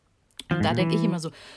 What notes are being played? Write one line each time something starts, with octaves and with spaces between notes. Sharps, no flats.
F3
G#2
A#2
E3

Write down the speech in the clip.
Und da denke ich immer so,